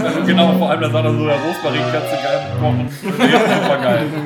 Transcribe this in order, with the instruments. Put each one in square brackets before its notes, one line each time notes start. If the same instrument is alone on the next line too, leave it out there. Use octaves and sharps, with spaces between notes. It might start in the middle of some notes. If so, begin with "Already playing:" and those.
[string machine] F#3 A#3 C4
A#2
G5 G#5 A#5 D#6 A6
B2 F#4 D#5 F5 D6 E6
C#5 E5 F5 G5 D#6
G2 B2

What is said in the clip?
genau, vor allem da sagt er so, der Rosmarin kannst du geil mit kochen. Super geil.